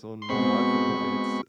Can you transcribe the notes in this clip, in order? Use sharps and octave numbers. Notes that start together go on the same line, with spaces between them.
C6
B2 G#3 C4 B5 C#6
B2 G#3 C4